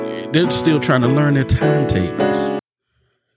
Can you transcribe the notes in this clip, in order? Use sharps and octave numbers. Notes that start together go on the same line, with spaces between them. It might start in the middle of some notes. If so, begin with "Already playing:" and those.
Already playing: B2 A3 C#4 E4
B2 F#3 B3
E3 A3 E4
E3 A3 D4 F#4
C#3 G#3 D4 F#4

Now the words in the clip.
they're still trying to learn their timetables